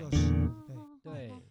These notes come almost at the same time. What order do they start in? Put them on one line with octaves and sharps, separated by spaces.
D3 E2 A#2